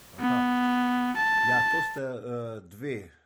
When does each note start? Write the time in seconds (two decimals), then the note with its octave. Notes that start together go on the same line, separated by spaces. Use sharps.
0.20 B3
1.17 A5